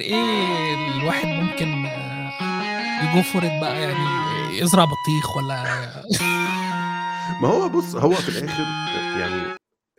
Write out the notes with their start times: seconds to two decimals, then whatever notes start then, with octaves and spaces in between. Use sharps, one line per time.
0.13 F4 B5
0.22 A#3
0.32 B3
0.41 C#4
0.50 D#4
0.88 C#4
0.99 D#4
1.10 C#4
1.20 D#4
1.32 C#4
1.41 D#4
1.52 C#4
1.64 D#4
1.74 C#4
1.85 D#4
1.95 C#4
2.40 F#3 G#5
2.59 G#3
2.79 A#3
2.98 B3
3.16 C#4
3.42 D#4
3.67 F#3
3.92 F3 B5
4.06 F3
4.18 D#3
4.68 B5
6.20 F3 A#5
6.46 F#3
6.71 F3
8.48 D#3 G#5
8.86 F3
9.24 F#3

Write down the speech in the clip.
إيه الواحد ممكن ي go for بقى؟ يعني يزرع بطيخ ولا ما هو بص هو في الآخر يعني